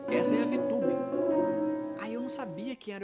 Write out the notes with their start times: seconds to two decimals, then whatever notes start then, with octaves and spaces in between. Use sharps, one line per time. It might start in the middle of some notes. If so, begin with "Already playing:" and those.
Already playing: C#4
0.08 B3
0.23 D4
0.52 C#4
0.81 C4
1.12 C#4
1.21 E4
1.31 D#4